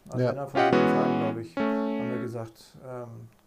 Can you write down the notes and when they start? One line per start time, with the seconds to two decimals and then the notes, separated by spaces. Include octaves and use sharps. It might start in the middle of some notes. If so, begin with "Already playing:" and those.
0.55 C#4 F4 G4 D#5 F#5
0.72 E3 G#3 B3 C#4 F#4
1.57 A3 C#4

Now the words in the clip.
Also ja. innerhalb von sieben Tagen, glaube ich, haben wir gesagt, ähm,